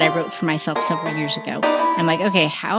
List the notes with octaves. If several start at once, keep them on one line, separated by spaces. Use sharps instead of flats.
F4 G4
G#3 A#4
A3
B3 D#4 G4 D5
E4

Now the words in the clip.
I wrote for myself several years ago. I'm like, okay, how